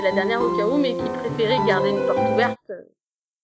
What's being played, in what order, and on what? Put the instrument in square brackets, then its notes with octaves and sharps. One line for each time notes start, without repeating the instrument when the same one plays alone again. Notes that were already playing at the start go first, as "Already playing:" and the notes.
Already playing: [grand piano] A5 B5
[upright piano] G3
[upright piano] F3 [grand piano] C6
[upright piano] C4
E2
D3
[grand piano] A5
[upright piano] G3 [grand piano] B5
[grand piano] C5
[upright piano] C4
[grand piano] B4
[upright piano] A2 [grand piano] G5